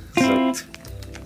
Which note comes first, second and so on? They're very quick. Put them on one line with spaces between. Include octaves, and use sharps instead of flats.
F4 C4 E4